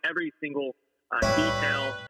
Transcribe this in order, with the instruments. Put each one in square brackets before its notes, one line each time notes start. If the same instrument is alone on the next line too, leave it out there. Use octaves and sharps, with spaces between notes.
[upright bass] A2 [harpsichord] G3 E4 [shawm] B4 [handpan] C#5